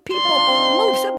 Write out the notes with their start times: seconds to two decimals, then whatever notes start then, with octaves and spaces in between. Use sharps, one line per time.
0.14 D5 C6
0.25 F4
0.36 D4
0.47 C4
0.58 D#4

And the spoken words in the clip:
people move. Some